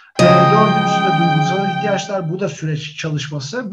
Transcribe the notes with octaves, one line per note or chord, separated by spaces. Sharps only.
C#3 F3 F#3 G#3 D#5 G5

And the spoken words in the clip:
E, dördüncüsü de duygusal ihtiyaçlar. Bu da süreç çalışması.